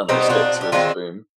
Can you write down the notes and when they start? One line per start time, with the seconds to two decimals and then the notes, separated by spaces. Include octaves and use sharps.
0.09 B2 G3 B3 C4 D#4
0.30 D4 F4
0.61 G4
0.72 D#3 G#3 C4 D4 F4